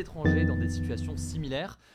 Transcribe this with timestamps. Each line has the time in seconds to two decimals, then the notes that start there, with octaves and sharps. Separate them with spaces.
0.25 F2 D#3 B3 A6